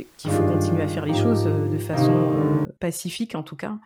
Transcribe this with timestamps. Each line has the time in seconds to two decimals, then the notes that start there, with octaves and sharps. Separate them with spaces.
0.25 G2 D#3 G#3 D4 F4
1.08 G#2 F3 A#3 D#4 G4
1.93 C3 D#3 A#3 D#4
2.34 D3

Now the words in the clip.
qu'il faut continuer à faire les choses euh, de façon euh, pacifique en tout cas,